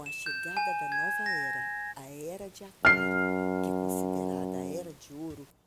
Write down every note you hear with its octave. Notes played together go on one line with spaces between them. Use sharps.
E7
G6
G#5
G#6
A#6
F#2 F6 C7